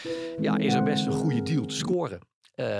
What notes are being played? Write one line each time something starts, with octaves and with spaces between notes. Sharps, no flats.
E4 B4
D#3 E3 G#3 A3 C4 C#4
D3 G#3 C4 C5 F#5
G#3 C4 G#4 A#4
D#3 F#3 A#3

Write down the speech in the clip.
ja, is er best een goede deal te scoren.